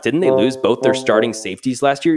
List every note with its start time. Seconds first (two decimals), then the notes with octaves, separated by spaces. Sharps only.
0.23 C3
0.83 C3
1.12 A2